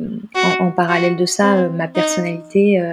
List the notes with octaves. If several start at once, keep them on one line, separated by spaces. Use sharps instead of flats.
F#4
F#4
C4
D#4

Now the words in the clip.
en, parallèle de ça, ma personnalité